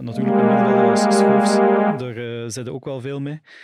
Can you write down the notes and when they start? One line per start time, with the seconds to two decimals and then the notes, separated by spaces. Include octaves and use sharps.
0.12 G3 G#3 A#3